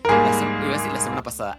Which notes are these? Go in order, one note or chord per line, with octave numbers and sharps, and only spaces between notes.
A#4
G#2 G3 A#3 G#4